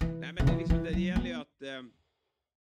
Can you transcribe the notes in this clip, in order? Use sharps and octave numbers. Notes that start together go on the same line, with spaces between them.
E3
C#3
E3
E3
F#3
B3